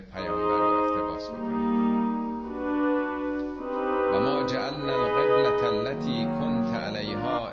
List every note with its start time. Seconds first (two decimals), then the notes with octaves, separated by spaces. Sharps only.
0.15 D#4 G#4 C5 D#5
1.29 G3 A#3 D#4
2.45 D4 F#4 B4
3.59 C4 D#4 G4 B4
4.75 D#4 G#4 B4 D#5
5.90 D#3 F#3 A#3
7.05 D4 F4 A#4 D5 F5